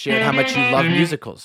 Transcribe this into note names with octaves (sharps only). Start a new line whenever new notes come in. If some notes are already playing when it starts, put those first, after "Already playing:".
A3
C4
B3
E3
F3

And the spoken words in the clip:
shared how much you love musicals.